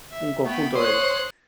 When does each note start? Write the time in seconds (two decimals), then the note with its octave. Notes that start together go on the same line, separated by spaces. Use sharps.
0.11 E5
0.45 A3 B3 G5 B5
0.75 C5 C#5 D#6 F#6